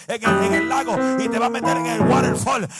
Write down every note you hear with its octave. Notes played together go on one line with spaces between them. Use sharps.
F#2 G3 D#6 F#6 G6
E4 B6
C4
A#3
E3 F5 B5
F#2 B2 D3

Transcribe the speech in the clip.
en el, en el lago y te vas a meter en el waterfall,